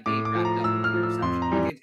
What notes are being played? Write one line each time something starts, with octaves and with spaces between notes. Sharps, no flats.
A2 D6
D6
F3
A#5
A2 E6
F6
F3
E6
F2 C6
A#5
E3 G3